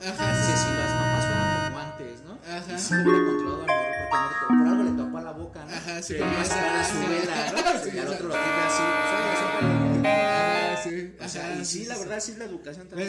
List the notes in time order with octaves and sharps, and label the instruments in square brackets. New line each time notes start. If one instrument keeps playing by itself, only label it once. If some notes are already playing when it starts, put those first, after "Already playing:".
[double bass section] B1 E2 A2 [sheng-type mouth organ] D#4 A#5 F#6
[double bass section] G1
[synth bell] F3 G6 A6
D4 F4 F#4 G#4 C#6
D#5 F5 C6 G#6 D7
A#6
A#5 C#6 D#6 E6 G#6 A#6
B3 D#4
[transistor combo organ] F3 F#3 D#4
F#4 G#4 A#5
G#3
E4
[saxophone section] A2 A#3 D4 [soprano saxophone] D#4
[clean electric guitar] D#2 A#2 C#4
[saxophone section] G#3 [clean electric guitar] D#5 [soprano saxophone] G5
[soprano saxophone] A5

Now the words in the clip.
Ajá, sí, Dice, sí. si las mamás fueran como antes, ¿no? Ajá. Y si lo hubiera controlado al morro, porque el morrito por algo le topa la boca, ¿no? Ajá, sí, y iba a soplar a su vela, ¿no? Y al otro lo tiene así, pues órale, Ajá. sóplale y ahí lo agarra. Ajá, sí, O sea, y sí, la verdad, sí, la educación también.